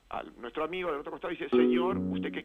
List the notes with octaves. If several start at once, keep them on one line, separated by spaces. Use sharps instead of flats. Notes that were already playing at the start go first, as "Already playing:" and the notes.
B3 F#4 G#4
F#2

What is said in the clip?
a nuestro amigo del otro costado y dice, señor, ¿usted qué